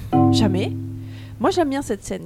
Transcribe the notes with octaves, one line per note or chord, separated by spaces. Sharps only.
G#2 D3 C4 E4 F#5